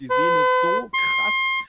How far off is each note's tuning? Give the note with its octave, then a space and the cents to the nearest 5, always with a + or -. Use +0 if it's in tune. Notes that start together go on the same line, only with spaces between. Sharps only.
B4 +45
C6 +30